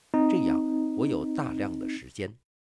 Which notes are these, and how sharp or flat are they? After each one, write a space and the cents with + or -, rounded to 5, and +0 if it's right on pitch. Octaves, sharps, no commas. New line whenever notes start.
C4 +0 D#4 +0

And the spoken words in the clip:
这样我有大量的时间。